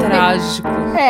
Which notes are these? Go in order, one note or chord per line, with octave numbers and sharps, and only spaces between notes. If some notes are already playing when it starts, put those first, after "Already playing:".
Already playing: D#2 D#3 A3
D#2 D#3 A3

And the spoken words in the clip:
trágico. É.